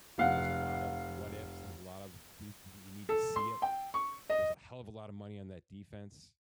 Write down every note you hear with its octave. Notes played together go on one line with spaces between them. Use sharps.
F1 F5 F#5
A4
C6
G5
C#6
D#5